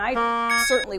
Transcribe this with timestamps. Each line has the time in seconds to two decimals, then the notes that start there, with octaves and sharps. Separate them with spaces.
0.15 A#3 A#4
0.50 G#6 C#7